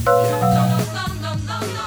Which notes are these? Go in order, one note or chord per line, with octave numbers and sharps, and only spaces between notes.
B4 C#5 F5 C6 E6 F#6
B2 F#3 F5 F#5 E6